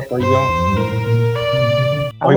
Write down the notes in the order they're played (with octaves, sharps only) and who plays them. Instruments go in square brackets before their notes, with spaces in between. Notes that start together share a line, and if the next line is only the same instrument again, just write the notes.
[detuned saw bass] G2 [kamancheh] C5
[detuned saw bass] E2
F2
G2
[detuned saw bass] A2 [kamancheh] A#4
[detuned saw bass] A2
A#2
[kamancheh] D5
[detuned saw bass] C3
A#2
C3
D3